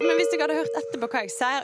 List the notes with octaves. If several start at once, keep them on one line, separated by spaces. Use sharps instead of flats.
A#4 C#5